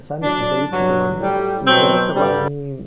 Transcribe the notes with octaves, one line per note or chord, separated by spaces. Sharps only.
A2 F#3 D4
G2 F#3
A2 G3
B2 F#3 C4
G2 D3 G3